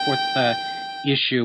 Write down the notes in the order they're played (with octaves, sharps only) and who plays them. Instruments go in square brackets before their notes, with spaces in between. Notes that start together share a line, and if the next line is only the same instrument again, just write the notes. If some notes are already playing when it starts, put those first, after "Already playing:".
Already playing: [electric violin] G5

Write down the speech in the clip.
fourth uh, issue.